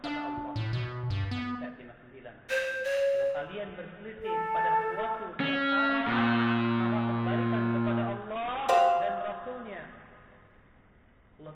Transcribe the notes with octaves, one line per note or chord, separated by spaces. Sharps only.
D4
A2
B2
G2
B3
C5
C#5
A4
C#4
A#2
F#4 G4 C5 F5